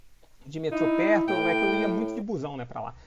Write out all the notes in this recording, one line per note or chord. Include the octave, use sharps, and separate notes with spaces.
D#4 E4
A2 G5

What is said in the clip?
de metrô perto, é que eu ia muito de busão, né, pra lá.